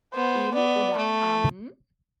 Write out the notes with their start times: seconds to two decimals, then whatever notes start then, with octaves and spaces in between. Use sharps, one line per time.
0.14 B3 C5
0.55 B3 D5
0.97 A3